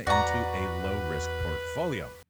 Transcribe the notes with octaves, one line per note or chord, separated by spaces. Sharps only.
E2 F#4 B4 D5 A#5 C#6